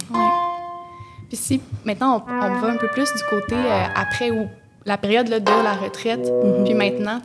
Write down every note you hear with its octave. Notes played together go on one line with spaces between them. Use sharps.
F4 C6
B3
D5
G2
G#5
G3 C5
B2